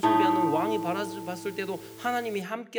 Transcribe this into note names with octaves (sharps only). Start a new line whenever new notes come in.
A2 A3 D#4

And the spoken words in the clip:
숭배하는 왕이 바라봤을 때도 하나님이 함께